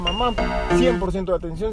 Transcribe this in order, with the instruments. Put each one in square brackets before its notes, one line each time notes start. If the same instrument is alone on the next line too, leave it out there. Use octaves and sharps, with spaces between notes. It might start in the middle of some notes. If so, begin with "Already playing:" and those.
[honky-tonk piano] F7
B1
F3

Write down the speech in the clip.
mamá, 100% de atención.